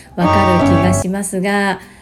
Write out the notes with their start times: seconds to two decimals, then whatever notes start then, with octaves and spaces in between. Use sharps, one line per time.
0.22 F#2 D#4 G4 C#5
0.58 G1 C#4 E5 C#6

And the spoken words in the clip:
わかる気がしますが、